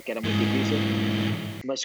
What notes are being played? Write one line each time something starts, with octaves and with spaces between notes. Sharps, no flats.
G#2 E3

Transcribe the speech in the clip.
que era muito difícil, mas